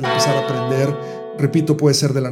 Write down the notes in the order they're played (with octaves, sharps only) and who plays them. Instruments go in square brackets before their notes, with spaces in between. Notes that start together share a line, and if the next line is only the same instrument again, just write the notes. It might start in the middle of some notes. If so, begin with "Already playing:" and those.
[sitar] A3 B3 F#4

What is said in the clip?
y empezar a aprender. Repito, puede ser de la